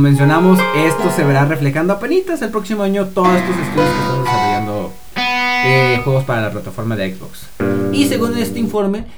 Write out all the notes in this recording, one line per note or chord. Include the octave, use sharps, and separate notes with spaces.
G#4 A#4
C5 D6
A#3 B3 E5
G2 B2 E4 F4
D#4 F4 B4 F5
B1 F#4 F#5 A5 B5
B3
G2 A#2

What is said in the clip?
mencionamos, esto se verá reflejando apenas el próximo año todos estos estudios que están desarrollando eh, juegos para la plataforma de Xbox. Y según este informe,